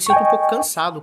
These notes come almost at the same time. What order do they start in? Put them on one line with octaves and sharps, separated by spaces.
C#6 G5 G#5 D#5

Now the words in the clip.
sinto um pouco cansado,